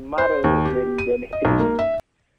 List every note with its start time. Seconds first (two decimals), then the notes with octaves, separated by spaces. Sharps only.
0.18 C5
0.44 D#2
0.65 G4
0.98 D#7
1.33 D#5
1.45 B1
1.59 A#3
1.79 E5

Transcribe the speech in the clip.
mar del, del streaming.